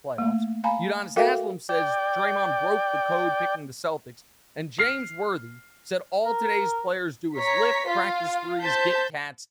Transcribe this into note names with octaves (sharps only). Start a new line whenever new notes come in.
A3 A#3
F5 G#5 A#5 B5
F#4 A4 A#4 E5 F5 G5
D5 G5
F6 C7
A#4
C#5 A#5 B6
F4 F5
C5 A5 G6 B6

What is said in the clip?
playoffs. Udonis Haslem says Draymond broke the code picking the Celtics. And James Worthy said all today's players do is lift, practice threes, get tats,